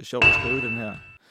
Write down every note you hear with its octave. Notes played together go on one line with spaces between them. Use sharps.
E7